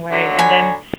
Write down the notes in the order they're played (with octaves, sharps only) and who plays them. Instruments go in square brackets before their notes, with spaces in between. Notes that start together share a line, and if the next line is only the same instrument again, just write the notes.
[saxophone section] D3 F#3
[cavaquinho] G#5 B5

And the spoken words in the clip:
way, and then